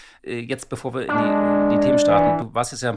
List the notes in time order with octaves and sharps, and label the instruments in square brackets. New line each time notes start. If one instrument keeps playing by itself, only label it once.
[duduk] G#3 [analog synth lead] D4
[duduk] E3